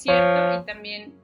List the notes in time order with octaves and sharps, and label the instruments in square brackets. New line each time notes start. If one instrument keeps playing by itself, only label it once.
[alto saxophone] F3 [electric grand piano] C#5